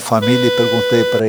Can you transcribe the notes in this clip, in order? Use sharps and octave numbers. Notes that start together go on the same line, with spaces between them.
B4